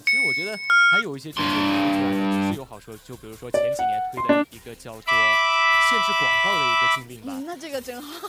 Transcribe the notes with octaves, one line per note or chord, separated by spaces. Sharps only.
C#7
F6
G2 C6
D5
F#5
C6
D4
E5 B5 D6